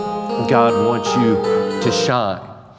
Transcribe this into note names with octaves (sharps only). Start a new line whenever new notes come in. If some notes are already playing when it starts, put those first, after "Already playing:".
Already playing: F3 G#3
A#3
D#4
G3 G#4 A#4
G2 A4 B4
B4
F3 A#4 C5